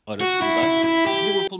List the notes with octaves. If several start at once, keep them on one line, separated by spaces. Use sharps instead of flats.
F#4
E4
E4
E4
G4